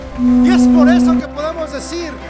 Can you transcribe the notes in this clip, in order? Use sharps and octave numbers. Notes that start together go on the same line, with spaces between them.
B3